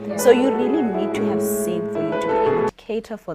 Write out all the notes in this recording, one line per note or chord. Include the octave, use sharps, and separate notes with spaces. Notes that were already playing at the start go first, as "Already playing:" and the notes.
Already playing: A2 G#3
D5
B4
A4
A4
F#4
G#4
G#4
F#4
E4
A2 G#3
E4
B4
A4
B2 A3 G#4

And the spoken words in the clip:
Yeah. So you really need to have saved for you to be able to cater for